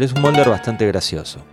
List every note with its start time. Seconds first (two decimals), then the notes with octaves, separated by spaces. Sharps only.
0.16 F5
0.25 A#4
0.34 F#5
0.43 G#5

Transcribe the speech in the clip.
Es un Mulder bastante gracioso.